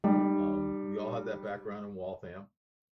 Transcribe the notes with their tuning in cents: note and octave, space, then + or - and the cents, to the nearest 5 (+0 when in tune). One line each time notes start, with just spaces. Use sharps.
G3 +0 D#4 -45